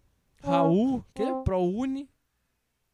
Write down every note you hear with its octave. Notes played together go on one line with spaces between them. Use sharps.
C#4
C4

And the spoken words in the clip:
Raul, que? ProUni.